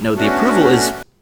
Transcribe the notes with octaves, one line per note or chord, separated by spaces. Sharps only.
A3 B3 C#4 D4 F#4